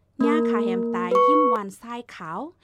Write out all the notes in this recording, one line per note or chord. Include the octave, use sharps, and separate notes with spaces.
A#3 A#4
B4 C#6